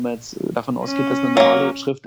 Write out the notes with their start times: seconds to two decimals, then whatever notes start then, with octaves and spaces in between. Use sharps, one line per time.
0.85 C#4
1.37 F#3 A#3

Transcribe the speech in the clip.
man jetzt davon ausgeht, dass eine normale Schrift